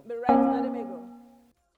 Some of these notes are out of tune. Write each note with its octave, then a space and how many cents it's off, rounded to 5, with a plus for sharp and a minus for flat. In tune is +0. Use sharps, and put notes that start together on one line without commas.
A#3 +40 C#4 -40